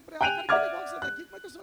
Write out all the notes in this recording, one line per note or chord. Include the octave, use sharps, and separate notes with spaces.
G5 G#5 F#6 D7 D#7 F7
D5 E5 F#5 D6 F6 G#6
F#6